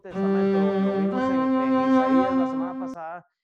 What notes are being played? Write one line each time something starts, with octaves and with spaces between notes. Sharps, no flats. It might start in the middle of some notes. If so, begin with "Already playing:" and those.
G3
C4